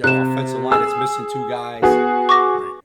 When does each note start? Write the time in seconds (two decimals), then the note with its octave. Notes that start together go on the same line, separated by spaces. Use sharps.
0.04 C3 F#6 E7
0.71 G#4 E6
1.82 B3 F#4 G#4
2.29 C#6 D6 A#6